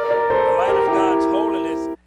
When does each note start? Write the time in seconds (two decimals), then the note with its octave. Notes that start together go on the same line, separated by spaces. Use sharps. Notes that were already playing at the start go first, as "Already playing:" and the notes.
Already playing: A#4 D5
0.11 A#4 D5
0.30 A4 C5
0.67 G4 A#4
0.87 E4 G4